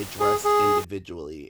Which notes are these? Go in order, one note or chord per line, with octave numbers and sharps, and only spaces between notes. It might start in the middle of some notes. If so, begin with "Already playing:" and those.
G#4
G#4